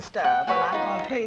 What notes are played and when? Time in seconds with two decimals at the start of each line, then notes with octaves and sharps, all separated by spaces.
0.24 F#5 G5
0.47 B4 C#5 F#5 G#5
0.72 D#4 F4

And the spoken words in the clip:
style, but I'm going to play